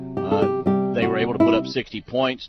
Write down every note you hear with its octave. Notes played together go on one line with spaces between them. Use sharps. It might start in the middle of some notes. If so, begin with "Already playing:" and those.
Already playing: C3 F#3
G4
A4
G4
C3 G3 G4
F#4
E4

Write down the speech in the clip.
uh, they were able to put up 60 points.